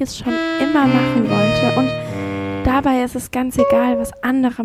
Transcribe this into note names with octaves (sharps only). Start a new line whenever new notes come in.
E4
C3 C4 D4
A#2 D#3 D#5
G2
C#5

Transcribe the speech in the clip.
es schon immer machen wollte und dabei ist es ganz egal, was andere